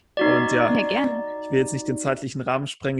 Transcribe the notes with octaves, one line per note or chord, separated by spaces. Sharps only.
D#4 F#4 D5